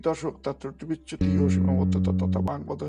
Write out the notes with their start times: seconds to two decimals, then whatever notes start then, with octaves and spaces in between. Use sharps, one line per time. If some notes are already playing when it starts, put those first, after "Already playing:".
1.21 F#2